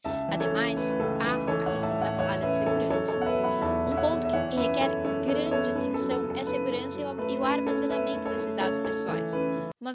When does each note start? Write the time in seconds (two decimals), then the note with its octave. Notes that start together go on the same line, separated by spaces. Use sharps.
0.05 C#2 E5 A5
0.28 E3
0.40 A4 C#5
0.52 C#3
0.76 A3 B4
0.89 B4
1.00 C#2 A4
1.23 E3 B4
1.47 E3 A4 C#5
1.66 A2 C#5 F#5
1.83 E5 A5
1.96 A2
2.01 C#5 F#5
2.19 E3 C#5 F#5
2.43 C#4 B4 E5
2.66 E3 A4 C#5
2.90 F#3 A4 C#5
3.08 A4 C#5
3.15 B2
3.21 F#5
3.26 B4 E5
3.38 F#3
3.44 F#5 B5
3.61 E2 E5 A5
3.85 B2
3.92 E5
3.97 C#5 F#5
4.09 E2
4.25 E5
4.33 E3 C#5 F#5
4.57 F#2 B4 E5
4.81 F#2 A4 C#5
5.05 F#2 A4 C#5
5.28 B3 A4 C#5
5.46 E5
5.51 B3 A4 C#5
5.75 F#2 B4
5.94 A4
6.00 F#3
6.11 A4
6.23 C#3
6.30 A4
6.47 C#3 B4
6.72 F#2
6.95 F#3
7.18 A3 B4
7.42 C#4 B4
7.66 C#4 A4 C#5
7.89 C#4 B4 E5
8.14 A3
8.25 A4 C#5
8.38 A3
8.61 C#3 A4 C#5
8.84 C#4 A4 C#5
9.08 E3 A4
9.32 C#4 B4
9.56 C#3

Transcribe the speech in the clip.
Ademais, há a questão da falha de segurança. Um ponto que requer grande atenção é a segurança e o armazenamento desses dados pessoais, uma